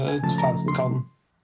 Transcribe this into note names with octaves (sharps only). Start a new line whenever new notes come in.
G#5
C#3 F3 A3 A5
A#5
C6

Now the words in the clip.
fansen kan